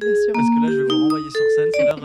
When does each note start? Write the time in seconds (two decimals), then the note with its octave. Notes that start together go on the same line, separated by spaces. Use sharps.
0.01 G#4
0.35 A#3
0.68 G4
0.90 D#4
1.10 D#6
1.35 A4
1.74 D5